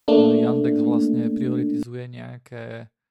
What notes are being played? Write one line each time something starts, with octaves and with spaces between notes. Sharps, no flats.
A3 A#3 D4